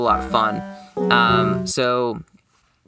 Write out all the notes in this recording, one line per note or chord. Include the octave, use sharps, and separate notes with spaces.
C2 F#5
G3
F#3 B3 C4 G#4
F2 C3 F#3